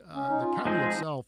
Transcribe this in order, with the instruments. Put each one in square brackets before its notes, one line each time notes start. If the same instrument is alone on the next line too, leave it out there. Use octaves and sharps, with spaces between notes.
[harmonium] C#4
D#4
F4
[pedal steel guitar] F3 G#3 C4 D#4 G#4 [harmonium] F4